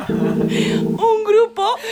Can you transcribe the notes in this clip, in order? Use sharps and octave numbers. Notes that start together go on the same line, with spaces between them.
E3 G3 A3 A#3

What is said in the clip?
un grupo